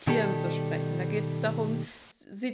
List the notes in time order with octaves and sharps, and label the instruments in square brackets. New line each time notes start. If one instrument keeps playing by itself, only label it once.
[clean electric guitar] B2 D#3 G3 G4 A4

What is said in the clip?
Tieren zu sprechen. Da geht es darum, sie